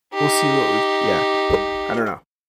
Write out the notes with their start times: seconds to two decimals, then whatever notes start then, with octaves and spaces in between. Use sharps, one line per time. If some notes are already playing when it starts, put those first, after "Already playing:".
0.14 D#4 G4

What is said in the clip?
We'll see what we. Yeah, I don't know.